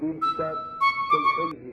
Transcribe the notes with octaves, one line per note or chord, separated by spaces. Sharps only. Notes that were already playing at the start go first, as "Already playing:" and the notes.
E6
C#6
D6
C#6